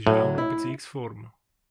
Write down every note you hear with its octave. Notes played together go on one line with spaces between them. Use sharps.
A2 F#3
E4